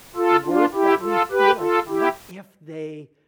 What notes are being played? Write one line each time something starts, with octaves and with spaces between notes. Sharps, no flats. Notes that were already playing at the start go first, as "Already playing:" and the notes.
F4 A4
D4 F4
E4 G4
F4 A4
G4 B4
F4 A4
E4 G4